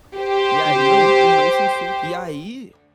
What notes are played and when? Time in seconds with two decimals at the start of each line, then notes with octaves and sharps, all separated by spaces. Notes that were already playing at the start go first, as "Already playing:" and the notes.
0.17 G4 C5